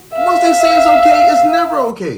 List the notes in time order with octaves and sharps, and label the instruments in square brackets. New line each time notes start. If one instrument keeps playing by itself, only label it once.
[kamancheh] E5 F5